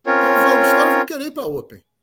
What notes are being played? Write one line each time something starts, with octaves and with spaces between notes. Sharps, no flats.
C4 C#4 F4 A#4 C#5